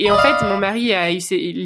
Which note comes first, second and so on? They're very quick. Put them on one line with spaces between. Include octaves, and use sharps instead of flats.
B5 D#5 D5 F5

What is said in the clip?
Et en fait mon mari a eu